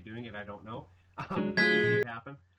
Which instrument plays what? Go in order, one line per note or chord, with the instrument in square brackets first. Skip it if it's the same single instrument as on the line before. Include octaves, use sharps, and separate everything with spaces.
[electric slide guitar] F#3 G#3 D4
[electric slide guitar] F#3 A3 F4 [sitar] G#3 [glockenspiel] G#6 B6
[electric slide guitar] A#2 F3